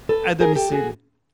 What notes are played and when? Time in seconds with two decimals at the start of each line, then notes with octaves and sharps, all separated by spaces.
0.09 A4 B4
0.40 G#4 A#4
0.56 G4 A4
0.72 F#4 G#4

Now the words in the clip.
à domicile.